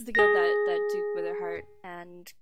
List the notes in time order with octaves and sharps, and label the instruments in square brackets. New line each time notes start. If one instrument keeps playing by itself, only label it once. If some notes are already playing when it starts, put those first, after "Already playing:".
[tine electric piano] G#4 A#6